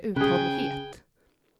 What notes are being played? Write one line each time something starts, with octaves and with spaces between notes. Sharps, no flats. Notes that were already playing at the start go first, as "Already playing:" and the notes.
C#3 G#4 B4 G5 G#5